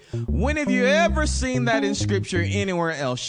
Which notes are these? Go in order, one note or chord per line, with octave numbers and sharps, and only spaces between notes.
A#2
D2
G3
C2
C3
C#4
G#2
G2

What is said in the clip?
When have you ever seen that in scripture anywhere else?